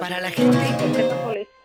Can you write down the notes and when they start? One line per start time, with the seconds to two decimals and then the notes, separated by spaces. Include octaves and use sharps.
0.36 C3 D#3 E3 A3 B3 C#4
0.51 A#2 C#3 A3 E4
0.65 F2 C#3 A#3
0.78 D3 D#3 G3 G#3 B3
0.93 A#3 C4 C5
1.10 C#3 F3